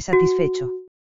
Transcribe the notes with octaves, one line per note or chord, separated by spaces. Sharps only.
F#4